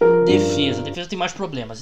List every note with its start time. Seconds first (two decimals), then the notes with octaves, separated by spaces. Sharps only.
0.01 F3 A#4
0.28 G2